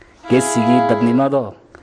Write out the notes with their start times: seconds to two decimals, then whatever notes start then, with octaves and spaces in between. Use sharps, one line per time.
0.23 E4 G#4 F5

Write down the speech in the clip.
geesigii dadnimado